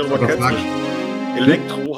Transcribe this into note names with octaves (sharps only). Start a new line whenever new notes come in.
C#3 C4 C5
F#3
F2
C#4 D#4 D#5
C#3 D#4 D#5
F#3 C#4 C#5
G#3 C4 C5
C#4
C#3
C#3 C4 C5
G#3